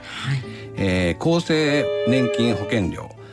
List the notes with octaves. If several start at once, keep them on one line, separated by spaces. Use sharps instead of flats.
G#4 D5